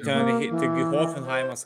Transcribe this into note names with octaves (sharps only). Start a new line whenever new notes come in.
A#3
E3
C5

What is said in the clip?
ten, taigi Hoffenheimas